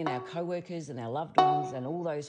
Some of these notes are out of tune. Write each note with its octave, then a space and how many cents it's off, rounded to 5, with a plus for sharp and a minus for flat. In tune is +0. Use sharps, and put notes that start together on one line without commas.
F#4 +30
F#4 +10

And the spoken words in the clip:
and our co-workers and our loved ones and all those